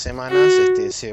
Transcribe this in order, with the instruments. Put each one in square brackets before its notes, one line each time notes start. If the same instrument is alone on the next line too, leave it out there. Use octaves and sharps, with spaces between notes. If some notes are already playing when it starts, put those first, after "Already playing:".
[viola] F#4